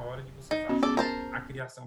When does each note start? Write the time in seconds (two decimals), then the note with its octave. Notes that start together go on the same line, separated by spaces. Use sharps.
0.51 D#4
0.69 B3 C#4 F#4
0.83 B3 G#4 A4 D5
0.97 A#4 C5 A5